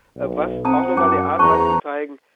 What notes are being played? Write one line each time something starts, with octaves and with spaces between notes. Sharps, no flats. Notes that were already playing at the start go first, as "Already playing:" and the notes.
B1
C4 F#5 A5 A#5 D#6
F#2 C#4 D6
E2 C5 A5 A#5 C#6